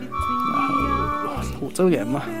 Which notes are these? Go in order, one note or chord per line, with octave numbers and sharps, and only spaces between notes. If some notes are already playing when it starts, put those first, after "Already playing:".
C#6 D6 E6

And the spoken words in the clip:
然后五周年嘛，